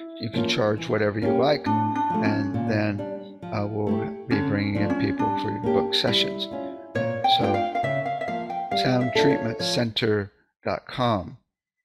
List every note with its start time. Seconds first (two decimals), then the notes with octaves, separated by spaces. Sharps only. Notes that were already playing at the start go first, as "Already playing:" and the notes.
Already playing: E4
0.33 F3 A#3 C#4 F4
0.78 E3
1.22 A#3 C#4 G4
1.66 A2 D4
1.95 D4
2.10 F3 A3
2.25 C#4
2.54 A#2
2.98 G3 D4
3.42 F3
3.87 A3 E4 G4
4.31 D3 C#4
4.75 F3 A3 D4
4.90 C#4
5.19 G3 D4
5.63 A#3 C#4 G4
6.07 G3 E4
6.51 C#4 F4
6.95 A#2 C#5
7.24 G5
7.39 A3 D4 F4 G5
7.54 F5
7.75 F5
7.83 C#3 E5
8.06 F5
8.21 E5
8.28 F3 A#3 F5
8.50 G5
8.71 G3 F5
9.01 E5
9.15 D4 F4 A4
9.31 C#5
9.59 F3 C#5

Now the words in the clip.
You can charge whatever you like, and then uh, we'll be bringing in people for you to book sessions. So, soundtreatmentcenter.com